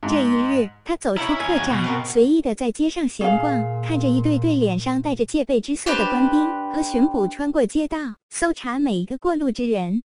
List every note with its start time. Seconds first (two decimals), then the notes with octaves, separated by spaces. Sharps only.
0.03 G#2
1.17 C#4 D#4 E4 A#5
1.40 D#2 G#5
1.57 F#3
1.71 B2
1.84 C4 F#4 A#4
3.21 A#2 G#4 F5
5.86 D4 G4 B4 C5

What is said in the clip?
这一日，他走出客栈，随意的在街上闲逛，看着一对对脸上带着戒备之色的官兵和巡捕穿过街道，搜查每一个过路之人。